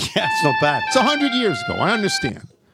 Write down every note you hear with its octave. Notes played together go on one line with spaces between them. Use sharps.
A5
G5
F5
G5